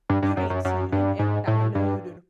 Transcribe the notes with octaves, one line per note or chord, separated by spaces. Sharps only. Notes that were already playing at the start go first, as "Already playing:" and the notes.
G2
G2
F#2
F#2
F#2
G2
G#2
A2
G2